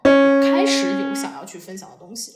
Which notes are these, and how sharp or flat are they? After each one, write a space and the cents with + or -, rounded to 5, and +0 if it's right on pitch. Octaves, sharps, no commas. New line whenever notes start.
C#4 -10